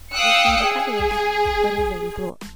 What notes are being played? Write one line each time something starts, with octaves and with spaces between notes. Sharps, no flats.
F5 G5 D#6 E6 F#6 C#7
G#4